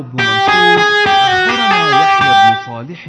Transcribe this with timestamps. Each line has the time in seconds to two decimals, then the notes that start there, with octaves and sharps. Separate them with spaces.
0.19 G4
0.48 G#4
0.77 G#4
1.06 G4
1.27 F#4
1.49 G4
1.71 G#4
1.93 G4
2.21 G4